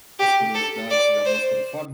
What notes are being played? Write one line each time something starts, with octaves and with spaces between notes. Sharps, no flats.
G4
A4
D5
C5